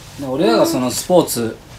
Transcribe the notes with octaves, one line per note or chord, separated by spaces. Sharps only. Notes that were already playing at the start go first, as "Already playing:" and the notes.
E4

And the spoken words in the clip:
で俺らがそのスポーツ